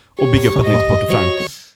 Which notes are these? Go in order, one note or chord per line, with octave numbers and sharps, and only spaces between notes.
G4 C#5
D#5
F#4 C#5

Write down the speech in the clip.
och bygga upp ett nytt Porto Franco.